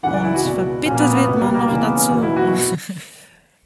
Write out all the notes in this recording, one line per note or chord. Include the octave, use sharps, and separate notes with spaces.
C#2 C#3 E3 F#5
D5
E4
F#4
C#2 B2
A#1 A#2 C#4
A#3
B3
B3
C#2 B2
G3
A#3
C#2 C#3 E3 A#3
B3
C#4
F#1 E2 B2
E4
F#4
B2